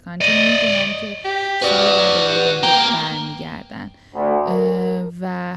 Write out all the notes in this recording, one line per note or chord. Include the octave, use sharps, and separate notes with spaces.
D5 D#5
G4
F#4 B4 D5
A#3 G5 A#5
D2
A#4